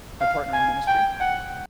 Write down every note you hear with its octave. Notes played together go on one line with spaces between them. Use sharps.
F5
G#5
G5
F#5